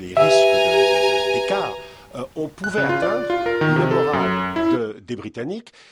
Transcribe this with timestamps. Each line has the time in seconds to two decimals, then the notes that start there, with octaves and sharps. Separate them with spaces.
0.17 G4 B4 E5 G#5 A#5
2.64 F#6
2.77 C#3
2.89 F4
3.02 D5
3.30 F4
3.46 A#4
3.61 D#3
3.76 C3
3.91 A4
4.13 F#2
4.56 E4